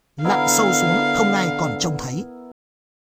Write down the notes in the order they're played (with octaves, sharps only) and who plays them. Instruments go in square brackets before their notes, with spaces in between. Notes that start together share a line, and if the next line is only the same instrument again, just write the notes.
[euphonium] D3 [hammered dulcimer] B3 E4 A#4 [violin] F5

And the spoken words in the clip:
lặn sâu xuống không ai còn trông thấy.